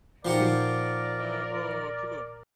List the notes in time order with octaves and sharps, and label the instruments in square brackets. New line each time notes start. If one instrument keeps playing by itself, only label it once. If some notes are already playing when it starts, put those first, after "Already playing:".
[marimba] A#2 D#4 [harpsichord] F3 G4 F#5 [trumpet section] A#4 [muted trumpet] D5